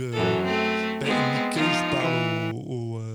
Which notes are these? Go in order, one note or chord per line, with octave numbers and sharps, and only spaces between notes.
F#2 E3 A4
A3 C4
G#3 B3 C4
F3 D#4 F4
E3